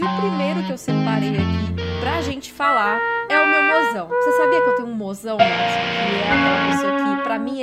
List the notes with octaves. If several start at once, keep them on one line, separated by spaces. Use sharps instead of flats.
F#3 G5 C6
D#3 G#3 C4
F2 A3
D#2 A#4
E5
A#4
G4
A#4
B4
F2 A#3 F5
C#4 F#6 C7 E7